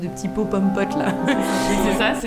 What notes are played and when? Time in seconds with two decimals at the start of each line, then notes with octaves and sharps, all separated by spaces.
0.06 C3
0.24 C3
0.44 C3
0.62 C3 C#4
0.81 G#3
0.91 D4
1.00 C3
1.18 C3 D#4
1.32 E3 E4
1.47 D#4
1.56 C3
1.61 D#4
1.75 G#3 D4
1.94 G#3 F#4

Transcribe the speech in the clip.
de petit pot pomme pote là. C'est ça, c'est.